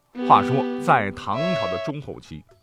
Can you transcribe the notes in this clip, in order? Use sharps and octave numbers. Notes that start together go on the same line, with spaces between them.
B3 G4
C#5 E5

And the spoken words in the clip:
话说在唐朝的中后期，